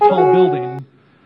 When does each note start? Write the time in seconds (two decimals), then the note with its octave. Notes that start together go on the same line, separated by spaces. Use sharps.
0.01 G#4
0.09 C#4
0.17 F#4